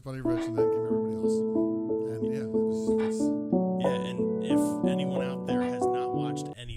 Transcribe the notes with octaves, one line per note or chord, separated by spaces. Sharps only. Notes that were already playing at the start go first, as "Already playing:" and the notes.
E4
A4
A3
A3
E4
A4
A3
A3
A3
D4
F#3
B4
A3
D4
F#3
B4
B3
F#4
D3